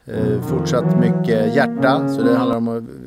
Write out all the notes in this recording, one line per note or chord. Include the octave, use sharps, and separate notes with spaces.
F#2 B2
F2 D#3
E3 F#3
A#3
C#3
C4